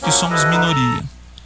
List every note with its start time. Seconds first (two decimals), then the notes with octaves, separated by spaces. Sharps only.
0.02 F3 F#3 A#3 C#4
0.30 F3 G3 E4 A4 B4 D#5
0.52 D3 D#4 B4 E5
0.66 A4 A5 A#5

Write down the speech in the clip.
que somos minoria,